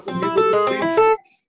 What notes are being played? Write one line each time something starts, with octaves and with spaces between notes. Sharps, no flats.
C4
E4
A4
G#3
C4
E4
A4